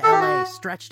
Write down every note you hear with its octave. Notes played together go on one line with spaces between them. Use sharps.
A4
G4
F#4